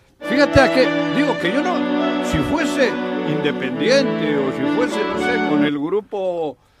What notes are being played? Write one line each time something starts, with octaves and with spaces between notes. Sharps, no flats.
E3 D4 D5
E5
D5
F#3 B3 D4
E5
E5
F#3 B3 D4 E5
B4
A4
E3 A3 D4
E4
D4
D4
F#3 A3 D4 E4
F#5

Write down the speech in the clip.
fíjate a qué, digo que yo no, si fuese independiente o si fuese, no sé, con el grupo